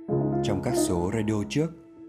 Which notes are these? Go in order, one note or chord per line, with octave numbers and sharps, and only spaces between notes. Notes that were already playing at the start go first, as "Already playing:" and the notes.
C#2 C#3 G#3 F4
D#4
F4
F4
D#4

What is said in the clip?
trong các số radio trước,